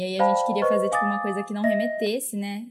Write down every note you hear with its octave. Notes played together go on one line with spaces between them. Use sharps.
C5 D5 F5 G5 A5 B5
B4 C5 D#5 C#6
F5 G#5 D6 D#6 A6
D#5 E5 A#6